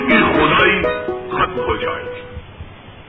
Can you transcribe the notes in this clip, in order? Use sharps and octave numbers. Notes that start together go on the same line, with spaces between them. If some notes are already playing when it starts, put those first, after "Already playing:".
Already playing: G#4
E4 D#5
E4 D#5
G#4 C#5
B4 D#5
F#4
F#4
B4
B4
B4